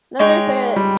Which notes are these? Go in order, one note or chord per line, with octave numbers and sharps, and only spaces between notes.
G#3 D#4 G4 C#5
G3